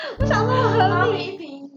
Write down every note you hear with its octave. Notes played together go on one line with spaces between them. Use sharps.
A2 D3